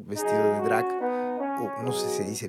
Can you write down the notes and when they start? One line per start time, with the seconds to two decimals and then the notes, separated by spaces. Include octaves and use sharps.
0.16 C#3 F#3 D#4 G#4
0.58 C#4 F#4
1.00 B3 D#4
1.40 C#4
1.82 B2 F#3 D#4 G#4